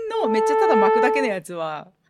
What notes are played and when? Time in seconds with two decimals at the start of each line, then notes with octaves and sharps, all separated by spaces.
0.13 A4